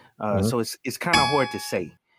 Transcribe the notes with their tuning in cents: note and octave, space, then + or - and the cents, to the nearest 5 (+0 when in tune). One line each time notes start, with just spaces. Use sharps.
G#5 +15 C#6 +40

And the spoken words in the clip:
Uh, mm-hmm. So it's it's kind of hard to say